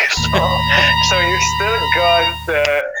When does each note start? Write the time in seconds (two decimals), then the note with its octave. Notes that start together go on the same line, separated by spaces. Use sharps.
0.17 D#2 A2 A#5 B5